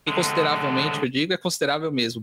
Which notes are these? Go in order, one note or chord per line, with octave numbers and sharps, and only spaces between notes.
D3 G#3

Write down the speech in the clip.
E consideravelmente, eu digo, é considerável mesmo.